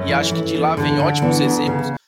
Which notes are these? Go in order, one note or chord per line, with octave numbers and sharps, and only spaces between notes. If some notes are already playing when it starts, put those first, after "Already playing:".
Already playing: F#2 A3 C#4
E3
E3
E2
D3
D3
E3 B3 D4
D2
C#3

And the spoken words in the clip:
e acho que de lá vem ótimos exemplos,